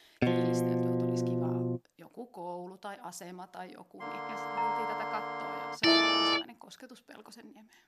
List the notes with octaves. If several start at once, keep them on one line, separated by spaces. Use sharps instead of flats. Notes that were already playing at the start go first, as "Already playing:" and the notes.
B2 F3
D3 A#3 C6
A#5
A#2 G#3 E4 A4 D5 E5